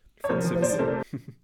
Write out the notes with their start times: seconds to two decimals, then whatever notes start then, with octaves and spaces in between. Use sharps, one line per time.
0.24 C#5
0.29 C2 C3 F3 A#4 C5
0.62 C5 D5
0.79 C3 E3 A3 A#4 C5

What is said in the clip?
Von Sevilla.